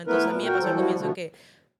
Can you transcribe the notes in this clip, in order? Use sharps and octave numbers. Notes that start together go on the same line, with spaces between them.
A3 B3 E4 A#4 B4
A#2
F#4 A#4 G5
E3 F3 G3 A4 C5
F3 G3 E4 F#4
B2 D3 F3 A3